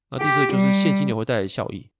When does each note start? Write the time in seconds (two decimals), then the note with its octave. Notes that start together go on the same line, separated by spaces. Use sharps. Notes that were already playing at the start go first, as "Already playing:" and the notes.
0.20 G4
0.54 G3